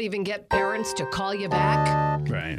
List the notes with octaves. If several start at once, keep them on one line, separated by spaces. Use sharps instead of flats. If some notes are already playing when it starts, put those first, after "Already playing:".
G4 C5 G5 A#5
D2 D4 D#5 A5